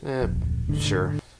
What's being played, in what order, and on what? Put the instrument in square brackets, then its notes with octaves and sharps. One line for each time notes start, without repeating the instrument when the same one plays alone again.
[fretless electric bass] D1 A#1 F2
G#2 D3